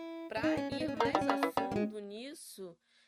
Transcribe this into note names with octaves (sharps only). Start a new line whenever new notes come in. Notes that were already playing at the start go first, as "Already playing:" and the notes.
Already playing: E4
C#4
D#4
C#4
C#4
D#4
C#4
D#4
A#3
C#4
G3 D#4
C#4
G3
E3
G3 C#4
A#3
G#3